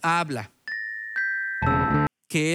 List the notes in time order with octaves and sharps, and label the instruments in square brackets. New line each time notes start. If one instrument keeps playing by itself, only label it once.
[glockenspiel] A6 A#6
G6 B6
[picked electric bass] E1 C#3 [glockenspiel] A5 E6
[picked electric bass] D2 D3